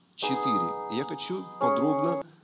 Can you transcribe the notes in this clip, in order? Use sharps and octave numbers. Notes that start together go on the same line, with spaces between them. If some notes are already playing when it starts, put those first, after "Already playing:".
B3 D#4 G#4 D#5
C#4 G#4 C#5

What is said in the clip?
Четыре. Я хочу подробно